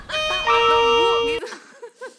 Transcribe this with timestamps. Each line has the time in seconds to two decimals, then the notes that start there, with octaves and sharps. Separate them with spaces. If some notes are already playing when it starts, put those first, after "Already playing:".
0.12 D#5
0.47 A#4 A#5 D6 E6